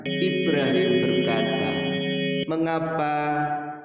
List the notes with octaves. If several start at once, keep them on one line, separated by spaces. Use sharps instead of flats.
D#3 F#3 C4 G#4 C#5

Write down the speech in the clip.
Ibrahim berkata Mengapa